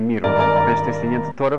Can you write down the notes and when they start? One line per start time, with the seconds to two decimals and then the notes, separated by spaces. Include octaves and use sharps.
0.24 G#1 G2 D#3 A#4 D5
0.39 A#4 D5
0.56 A#4 D5